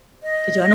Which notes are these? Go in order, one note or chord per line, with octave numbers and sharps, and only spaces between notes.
D#5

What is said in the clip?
que llevan